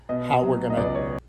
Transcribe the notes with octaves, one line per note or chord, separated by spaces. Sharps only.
B2 D#5
F#3
D#5
C#2 D5
C#5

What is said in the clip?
how we're gonna